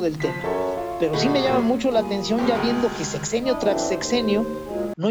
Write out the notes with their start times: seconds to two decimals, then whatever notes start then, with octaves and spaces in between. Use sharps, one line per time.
0.20 F3 B6
0.44 F#2 A4 C#5
0.77 F4
1.13 B2 G#3 A3 F#4 G4
1.45 A#2 F#3 A#3
1.91 G3 A#3 F4 G#4
2.38 A2 F3 F#3 C4 G4
2.55 C#2 F#4 G#4 A#4
3.43 D4 E4 D#5
3.58 C#3 E3 F#3 A3 C4 D4
3.88 D#2 C5
4.65 A#2 F#3 G#3 G#4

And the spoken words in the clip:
del tema, pero sí me llama mucho la atención ya viendo que sexenio tras sexenio no